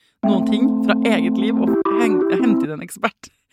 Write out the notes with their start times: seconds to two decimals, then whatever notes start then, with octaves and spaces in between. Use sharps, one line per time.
0.23 A3 C4
1.67 E4 G4
1.85 E4 G4
2.04 D4 F#4
2.21 E4 G4
2.39 C4 E4